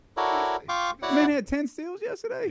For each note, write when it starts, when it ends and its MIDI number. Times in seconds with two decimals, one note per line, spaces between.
0.17 0.56 64
0.17 0.56 66
0.17 0.56 69
0.17 0.56 70
0.17 0.56 73
0.17 0.56 74
0.69 0.91 65
0.69 0.91 77
0.69 0.91 79
0.69 0.91 85
0.69 0.91 86
1.02 1.26 64
1.02 1.26 66
1.02 1.26 73
1.02 1.26 74
1.02 1.26 78